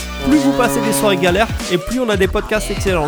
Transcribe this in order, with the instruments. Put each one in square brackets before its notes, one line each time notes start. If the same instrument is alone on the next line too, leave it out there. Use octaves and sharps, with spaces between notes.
[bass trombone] C#3